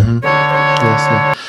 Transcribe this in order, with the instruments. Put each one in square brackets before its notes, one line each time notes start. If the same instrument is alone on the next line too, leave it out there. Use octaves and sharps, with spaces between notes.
[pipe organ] D3 [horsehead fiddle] C#5
[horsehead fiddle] C#5
C#5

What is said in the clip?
Mm-hmm. Jasne.